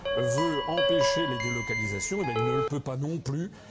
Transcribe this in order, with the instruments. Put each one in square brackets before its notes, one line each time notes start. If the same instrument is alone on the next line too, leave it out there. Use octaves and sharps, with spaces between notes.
[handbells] C#5
B5
C#5
B5
C7
C7
G#5
A4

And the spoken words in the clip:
veut empêcher les délocalisations, eh il ne le peut pas non plus,